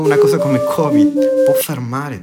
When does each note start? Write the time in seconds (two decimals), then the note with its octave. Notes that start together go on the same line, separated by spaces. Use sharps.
0.05 G#4
0.38 D5
0.91 D4
1.16 C5
1.36 C5